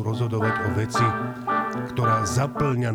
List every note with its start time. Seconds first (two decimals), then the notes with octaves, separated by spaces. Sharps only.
0.13 B2
0.40 A3 D4 G4
0.67 B2
0.94 A3 D4 G4
1.20 B2
1.47 A3 D4 G4
1.75 B2
2.02 A3 D4 G4
2.29 B2
2.55 A3 D4